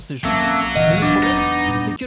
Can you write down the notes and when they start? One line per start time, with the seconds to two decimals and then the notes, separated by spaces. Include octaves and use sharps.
0.24 A#1 F#3 A#3 C4 C#4 A4 E5
0.75 D2 A#2 E3 D#5 F5 F#5
1.02 B3 D4 D6
1.23 E1 D#4
1.65 G2 A#2